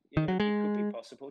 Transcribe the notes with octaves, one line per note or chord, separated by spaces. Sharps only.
D#3
F#3
G#3